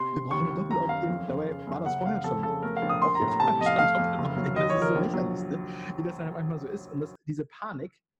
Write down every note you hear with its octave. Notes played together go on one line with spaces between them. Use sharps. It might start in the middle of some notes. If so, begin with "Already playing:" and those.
Already playing: C3 C6
C3
D#2 C#6
D#2
F#2 A#5
F#2 F5
F2
F2
C#3
F#2
F#1 F#5
F#1 F5
F2 A4
C#3 A4
A3 A#4
F5
A#1
D#6
A#3 C6
A#5
A2
A#5
C3 A5
F2 D#5
F5
A3 F5
F2
F#1
F#3
D#2 D#5
C#5
F3
A#4
A#1
F#3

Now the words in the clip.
Wir brauchen eine Doppel-Opt-in. Dabei war das vorher schon so. Man braucht ja vorher schon Doppel-Opt-in. Das ist so lächerlich, ne? wie das dann manchmal so ist. Und das, diese Panik